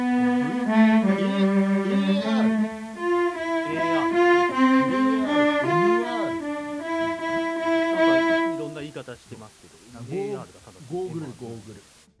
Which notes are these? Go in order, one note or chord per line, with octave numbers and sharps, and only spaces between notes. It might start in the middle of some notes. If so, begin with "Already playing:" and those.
Already playing: B3
A3
G3
A3
A3
F4
E4
E4
F4
C4
C4
D4
F4
E4
D4
E4
E4
E4
E4